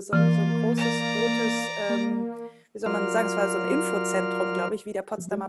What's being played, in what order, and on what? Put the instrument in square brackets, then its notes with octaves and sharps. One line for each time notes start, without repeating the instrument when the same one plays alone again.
[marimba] E3 [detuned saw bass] A#3 [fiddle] F4
[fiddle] D5 A#5
[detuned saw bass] A#3
[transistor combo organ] F#3 F4 A#4 D5 C6 F6